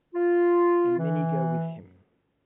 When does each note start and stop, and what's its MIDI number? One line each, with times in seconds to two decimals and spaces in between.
0.15 0.96 65
0.98 1.74 52